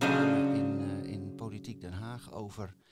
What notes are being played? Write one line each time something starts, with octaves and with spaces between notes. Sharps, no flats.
C#3 F#3 D4 C5 D#5 F5